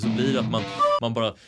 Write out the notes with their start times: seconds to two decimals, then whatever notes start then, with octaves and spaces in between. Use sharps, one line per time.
0.03 B1 A3
0.58 D4 B4
0.79 D5 B5 D6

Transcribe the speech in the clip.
Så blir det att man, man bara